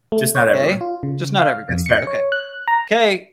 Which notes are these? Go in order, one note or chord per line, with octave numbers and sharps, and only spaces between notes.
A3
C#5
F4
C#3
F5
F2
C#7
C#5
F#6
A#5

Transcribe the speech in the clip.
just not Okay, everyone. just not everybody. That's fair. Okay, okay.